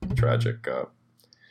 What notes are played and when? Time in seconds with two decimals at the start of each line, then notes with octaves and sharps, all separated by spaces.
0.02 F#3
0.10 C#3
0.18 A#2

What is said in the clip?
tragic uh,